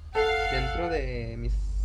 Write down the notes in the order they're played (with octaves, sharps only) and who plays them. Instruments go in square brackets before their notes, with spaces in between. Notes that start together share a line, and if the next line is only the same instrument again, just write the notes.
[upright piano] A4 [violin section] F5 [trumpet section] F#5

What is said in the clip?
dentro de mi